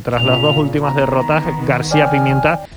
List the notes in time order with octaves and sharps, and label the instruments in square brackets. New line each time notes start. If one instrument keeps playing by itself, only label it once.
[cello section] A#2 C#3 [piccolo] F7
[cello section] D#3 B3 [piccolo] A#5
[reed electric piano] C#5 D5 G5 [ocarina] G#5 [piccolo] F6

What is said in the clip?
tras las dos últimas derrotas, García Pimienta,